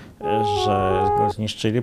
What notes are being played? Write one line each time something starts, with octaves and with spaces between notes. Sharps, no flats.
G#4
F#4
G#4